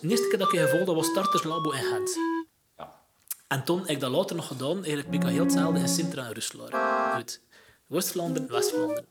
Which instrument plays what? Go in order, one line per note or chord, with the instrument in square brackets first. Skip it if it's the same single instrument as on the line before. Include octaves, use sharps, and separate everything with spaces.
[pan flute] G4
D6
C5
E4
D6
C#6
F#4
E4
[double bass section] F3 C#4
[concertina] A3 A#3 C4 G4 C5 G#5
[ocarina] C4
[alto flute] F#4 [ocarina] G#4
[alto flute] D#4 [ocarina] B4
[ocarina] D5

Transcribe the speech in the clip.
De eerste keer dat ik gevolgd dat was Starterslabo in Gent. Ja. En toen heb ik dat later nog gedaan, eigenlijk ben ik heel hetzelfde in Sintra en Ruslaar. Goed. West-Vlaanderen, West-Vlaanderen.